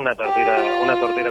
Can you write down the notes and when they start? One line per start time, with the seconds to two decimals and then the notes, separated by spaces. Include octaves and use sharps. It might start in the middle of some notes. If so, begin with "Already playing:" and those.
0.25 G4
0.57 F4